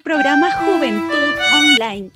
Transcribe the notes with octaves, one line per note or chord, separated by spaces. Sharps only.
G5
E4
D5
F#5